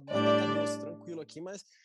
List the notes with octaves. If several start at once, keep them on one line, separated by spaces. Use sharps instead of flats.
A2 G3 D4 D5